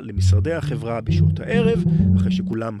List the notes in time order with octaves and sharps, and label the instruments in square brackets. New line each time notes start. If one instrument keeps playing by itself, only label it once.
[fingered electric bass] F#2
D3
F#2 D#3 F3
D3 G3
F#3
F3
E3 F#3
F#2 F#3 G#3